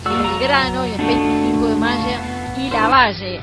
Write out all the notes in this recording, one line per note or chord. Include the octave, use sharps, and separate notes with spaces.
A#3 F#4 D5 E6
F#3 A#5
D3 A3 D4 D#4 F#4
F5 A5 C#6
B3
D4 E4 A#4 C5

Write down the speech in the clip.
y Belgrano y en 25 de mayo y La Valle.